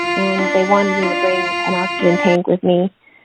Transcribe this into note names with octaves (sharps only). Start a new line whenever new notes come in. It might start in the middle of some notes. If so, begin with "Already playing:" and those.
Already playing: F4
D4
F4
D4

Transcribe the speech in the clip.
and they wanted me to bring an oxygen tank with me,